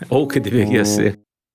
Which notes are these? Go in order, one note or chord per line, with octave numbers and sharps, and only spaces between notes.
C#4
G#2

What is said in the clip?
Ou o que deveria ser.